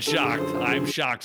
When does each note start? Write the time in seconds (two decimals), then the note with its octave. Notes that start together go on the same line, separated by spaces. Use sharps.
0.07 D3 A4
0.22 F#2 G#4
0.38 F3 C5
0.54 F#2 C5
0.70 D3 G#4